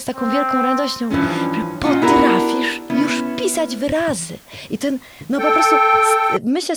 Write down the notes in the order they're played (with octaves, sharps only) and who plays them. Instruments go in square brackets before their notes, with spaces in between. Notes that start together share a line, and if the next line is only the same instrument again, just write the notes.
[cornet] C4
[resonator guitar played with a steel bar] G2 E3 F3 C#4
A#2 C#4 D#4 F4 F#5
B3 D4 E4 F#4 G4 A#4
B3 C#4 E4
[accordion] A4 G5